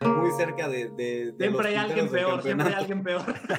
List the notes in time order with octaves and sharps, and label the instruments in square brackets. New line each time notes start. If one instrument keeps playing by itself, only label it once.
[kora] C#3 A#3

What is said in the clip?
muy cerca de. siempre hay alguien peor, siempre hay alguien peor.